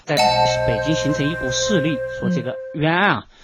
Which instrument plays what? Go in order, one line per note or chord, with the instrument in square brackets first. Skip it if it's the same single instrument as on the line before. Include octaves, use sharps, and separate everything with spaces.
[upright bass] B1 [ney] C5 [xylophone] D#5 F#5 A5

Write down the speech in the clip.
在北京形成一股势力，说这个冤案啊，